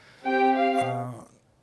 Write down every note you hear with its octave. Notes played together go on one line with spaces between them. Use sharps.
C4 G4 G5
F5